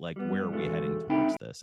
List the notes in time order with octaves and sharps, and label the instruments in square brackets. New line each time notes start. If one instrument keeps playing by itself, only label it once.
[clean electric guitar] G3 B3
B1 E2 G#3 A3 D4
C4 D4 D#4 E5 G5 B5